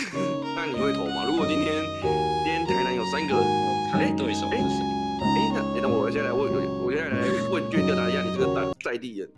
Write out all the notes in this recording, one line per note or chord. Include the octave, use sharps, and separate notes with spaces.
C#3 A#3 D#4 C#5
A#4
C#2 C#3 G#3 C#4 D#5
F#5
F#1 F#2 D#3 D#5
D#2 D#3 A#3 F#4 A#4 G#5
F#1 F#2 F#3 A#3 A#5
A#5
G#2 D#3 A#3 F#4 G#5
F#1 F#2 D#3 G#3 D#4
G#5
C#2 C#3 F#3
C#2 C#3 G#3 D#4 A#5
C#5
A#2 G#3 C#4 G#4
C#5
C#2 C#3 F#3
A#2 G#3 C#4 A#4 C#5
F#1 F#2 F#3 D#4 D#5
D#2 C#3 A#3 F#4 A#4 C#5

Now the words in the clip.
那你会投吗？如果今天今天台南有三个，看对手是谁？欸，那、欸、那我现在来问，我现在来问卷调查一下你这个在在地人。